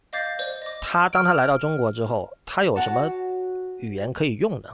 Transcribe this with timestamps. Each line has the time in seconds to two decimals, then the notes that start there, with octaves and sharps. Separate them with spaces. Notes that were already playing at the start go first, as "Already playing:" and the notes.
0.13 D#5 F5 D6 G6 A6 C7
0.39 C5 D5
0.62 D#5 D6
1.13 F6 D7
2.76 F#4 C#5 A5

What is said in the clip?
他当他来到中国之后，他有什么语言可以用呢？